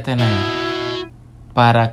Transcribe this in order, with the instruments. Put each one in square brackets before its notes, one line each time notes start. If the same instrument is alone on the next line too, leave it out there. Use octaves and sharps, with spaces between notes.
[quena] E4 [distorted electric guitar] F#4 D#5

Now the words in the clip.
tener para